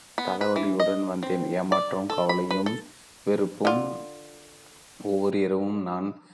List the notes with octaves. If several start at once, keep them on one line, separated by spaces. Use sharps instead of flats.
B3
B4
E3
D#5
C4
D5
A4
B5
B4
A4
D3 F4